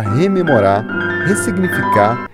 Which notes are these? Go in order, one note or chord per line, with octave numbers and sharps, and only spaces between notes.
B2 G3 E6
B2 G3 G6
G2 F3 F6
G6
A6
G6
G2 F3 F6
A6
B2 G3 G6
B5
C6
E6